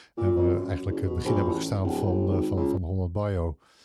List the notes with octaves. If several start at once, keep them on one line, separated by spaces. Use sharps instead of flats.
A#2
F2
F#2
F#1
B2
A#1
A1
D1
G1
G#1
C#2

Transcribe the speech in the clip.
Hebben we eigenlijk het begin hebben gestaan van, van, van Holland Bio.